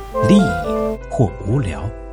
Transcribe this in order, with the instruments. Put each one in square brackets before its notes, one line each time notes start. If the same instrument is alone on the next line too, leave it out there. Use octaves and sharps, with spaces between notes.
[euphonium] A3 [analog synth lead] C5
[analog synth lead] F5
[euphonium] A3 [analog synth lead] D5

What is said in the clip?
利益或无聊。